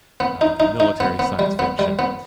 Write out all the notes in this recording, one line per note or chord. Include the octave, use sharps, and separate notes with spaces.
B3
D#4
D#4
D#4
B3
B3
G3
B3
G3
B3